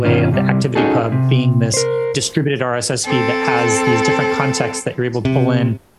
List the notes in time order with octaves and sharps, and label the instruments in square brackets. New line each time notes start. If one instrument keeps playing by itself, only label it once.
[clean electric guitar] G2 B2 D#3 C#4 F4
C2 C3 G3
C#4 D#4 F#4 G#4 A4
C3
A#4 C5
[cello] C4 A4
[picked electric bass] C3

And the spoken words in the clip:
way of the ActivityPub being this distributed RSS feed that has these different contexts that you're able to pull in